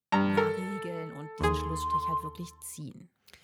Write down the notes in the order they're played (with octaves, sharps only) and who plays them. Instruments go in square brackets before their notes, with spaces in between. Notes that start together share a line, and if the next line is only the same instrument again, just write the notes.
[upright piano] G2 [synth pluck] A#5
[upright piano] A4 [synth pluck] A#4
[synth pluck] D#2 G#4 [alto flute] C6